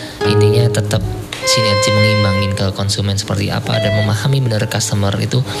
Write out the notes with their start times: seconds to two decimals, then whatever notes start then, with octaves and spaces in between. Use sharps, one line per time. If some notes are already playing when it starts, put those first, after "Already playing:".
0.21 G#2 G#4
1.42 C5 C6
3.73 E5